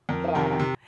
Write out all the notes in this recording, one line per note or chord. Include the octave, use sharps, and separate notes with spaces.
F2 A#4
C3 D#3 A#4
C3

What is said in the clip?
rara.